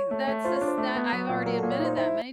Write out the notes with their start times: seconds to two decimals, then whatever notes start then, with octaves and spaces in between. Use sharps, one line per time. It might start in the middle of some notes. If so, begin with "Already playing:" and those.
Already playing: C#5
0.11 A3
0.28 A3
0.45 F4 C5
0.56 C#5
0.61 D4
0.68 C5
0.78 A3
0.95 B3
1.13 F#3
1.29 A#2
1.46 F#3 A#4
1.58 A#2 A4
1.72 C#5
1.79 D#4
1.85 C5
1.96 E4 C5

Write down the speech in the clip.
Yeah. that's this that I've already admitted that many